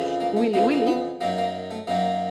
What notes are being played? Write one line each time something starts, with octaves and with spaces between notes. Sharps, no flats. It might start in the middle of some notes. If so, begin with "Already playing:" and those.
Already playing: F2 C#3 E3
A#3
A3
F2 C#3 E3 A#3
A#3
B3
F#2 D#3 F#3 A#3
A#3
A3
F#2 D#3 F#3 A#3